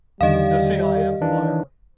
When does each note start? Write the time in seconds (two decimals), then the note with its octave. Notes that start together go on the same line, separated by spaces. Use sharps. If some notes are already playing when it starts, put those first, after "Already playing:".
0.21 E2 D3 D#3 G3 D#5 F5
1.21 D#3 E3 D4